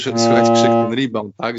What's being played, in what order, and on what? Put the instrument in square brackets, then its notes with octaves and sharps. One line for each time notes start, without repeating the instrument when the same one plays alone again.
[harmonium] A#2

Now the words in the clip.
słychać krzyk ten rebound, tak?